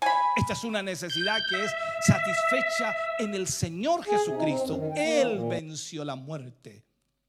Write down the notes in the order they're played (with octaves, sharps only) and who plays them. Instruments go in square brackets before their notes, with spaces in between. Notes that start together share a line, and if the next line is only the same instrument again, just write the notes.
[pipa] G#5 B5
[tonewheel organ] G6
E5
[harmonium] G#4
C3
D#4
C4
F#2
D#3
G5
A#3
E3
A#2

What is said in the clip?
Esta es una necesidad que es satisfecha en el Señor Jesucristo. Él venció la muerte.